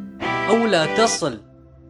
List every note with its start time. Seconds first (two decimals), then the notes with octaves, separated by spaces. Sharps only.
0.21 B2 G3 B3 E4 G4
0.81 D2 D3 G3 G4 B4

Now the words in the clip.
أو لا تصل.